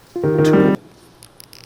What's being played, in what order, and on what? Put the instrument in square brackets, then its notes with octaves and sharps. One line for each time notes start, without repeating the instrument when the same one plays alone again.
[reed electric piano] F4
[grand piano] D#3 [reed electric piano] G4
[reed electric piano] F4
[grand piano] D#3
[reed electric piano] D#4
[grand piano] G3 [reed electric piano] C4